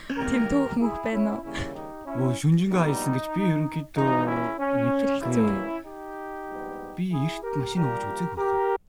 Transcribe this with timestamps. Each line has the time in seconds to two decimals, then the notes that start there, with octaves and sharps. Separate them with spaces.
0.17 E2 D#3 G3 A#3 G4 A#4
0.81 E4 G#4
1.11 C#4 E4
1.43 D#2 C#3 G3 A#3 C#4 E4
1.75 D#4 G4
2.06 C#4 E4
2.70 A#1 A#2 G3 B3 D#4
3.96 G#1 G2 E3 D#4
4.27 C#4 E4
4.59 C#4
5.22 E2 B2 A#3 C#4 E4
5.85 D#4 G4
6.48 A#1 G#2 G3 B3
7.11 E4 G#4
7.42 G4 A#4
7.75 A#1 A#2 G3 A#3 G4 A#4
8.37 G4 A#4